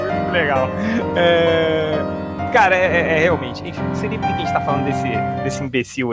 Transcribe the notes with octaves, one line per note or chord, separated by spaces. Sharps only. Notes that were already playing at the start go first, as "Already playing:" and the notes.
Already playing: G1 D5 D#5
F2 D#3 G3 F5
G1 C5
F2 D#3 G3 A#4
G1 C5
F2 D#3 G3 D#5
G1 F5
F2 D#3 G3
G1
F2 C3 G3
G1 G5
F5
F2 C3 G3 G5
F5
G1 F5
D5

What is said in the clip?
muito legal. É, Cara, é, é- é realmente. Enfim, não sei nem por que a gente tá falando desse, desse imbecil